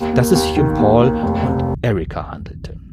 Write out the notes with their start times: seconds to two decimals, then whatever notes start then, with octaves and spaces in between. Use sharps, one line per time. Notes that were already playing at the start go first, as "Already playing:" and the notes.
Already playing: D#2
0.13 A#3
0.35 D#2
0.57 D#3
0.79 D#2
1.01 A#3
1.23 F1
1.45 C3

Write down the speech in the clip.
dass es sich um Paul und Erika handelte.